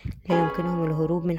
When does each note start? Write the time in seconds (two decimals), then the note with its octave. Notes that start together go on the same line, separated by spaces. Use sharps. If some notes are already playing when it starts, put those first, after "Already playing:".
0.30 C#4 G#4 B4 B5